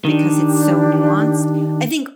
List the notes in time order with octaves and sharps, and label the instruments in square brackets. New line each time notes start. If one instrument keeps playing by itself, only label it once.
[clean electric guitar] D#3 [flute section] D4 G4